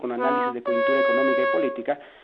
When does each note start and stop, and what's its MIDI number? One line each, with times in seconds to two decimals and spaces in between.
0.18 0.48 59
0.67 1.89 73